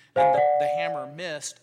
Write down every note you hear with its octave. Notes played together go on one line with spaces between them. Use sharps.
C5 F5 G#5
D5 F#5